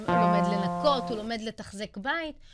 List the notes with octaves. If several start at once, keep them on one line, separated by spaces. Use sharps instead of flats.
F3